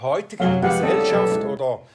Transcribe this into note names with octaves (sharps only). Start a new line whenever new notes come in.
F#2 C3 F#3 F5 G#5 G7
F3 G#3 B3 F#4 G4 F5 F#5
D#2 C#3 G3 C4 E4 A4 D#5
B1 B4 G#6
G#3 E4